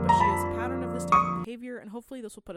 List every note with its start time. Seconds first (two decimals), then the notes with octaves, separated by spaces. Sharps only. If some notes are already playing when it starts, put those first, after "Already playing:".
Already playing: F2 D3 G3 A#3
0.09 A#5
0.20 A5 B5
1.12 C#6 D#6